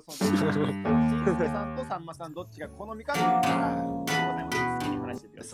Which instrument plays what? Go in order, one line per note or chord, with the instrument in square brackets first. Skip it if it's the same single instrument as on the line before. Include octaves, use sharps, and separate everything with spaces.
[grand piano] G2
D#2
[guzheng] F3 F#3 A#3 D4
A#2 C#3 F3 G#3
E2 B4 A5 B5
B2 B4
G2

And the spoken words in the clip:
そのどっちか、しんすけさんとさんまさんどっちが好みかというテーマあでございますので好きに話してくだそ。